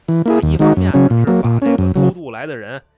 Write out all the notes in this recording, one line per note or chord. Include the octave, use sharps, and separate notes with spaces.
E3
A#3 E4 G#4
D#2
D#3 G#3 D#4 F#4
F#2
C#3 F#3 C#4
A#2
F#3 A#3
A#2
A#3 C#4
F#2
C#3 F#3